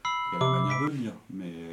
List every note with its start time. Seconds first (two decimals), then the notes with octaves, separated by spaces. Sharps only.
0.05 B5 E6 C7
0.41 C3 D6
0.70 B6 D7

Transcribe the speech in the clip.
Il y a la manière de le dire, mais